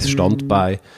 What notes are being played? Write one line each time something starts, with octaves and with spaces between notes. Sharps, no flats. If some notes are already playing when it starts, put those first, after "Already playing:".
C#3